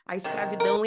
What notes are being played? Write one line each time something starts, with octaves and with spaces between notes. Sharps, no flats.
C3 D#3
A#4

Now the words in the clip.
a escravidão